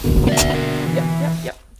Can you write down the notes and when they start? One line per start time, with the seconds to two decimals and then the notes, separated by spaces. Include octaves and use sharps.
0.04 B2 D3 A#3
0.29 D5 E5
0.54 D4 A#4
0.86 E3